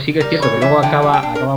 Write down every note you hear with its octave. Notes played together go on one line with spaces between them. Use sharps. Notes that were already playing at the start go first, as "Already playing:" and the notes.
G3 A#4
E3 C#5
E3 E5
D3 G5
G3
G5
D4
A#4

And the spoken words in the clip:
sí que es cierto que luego acaba, acaba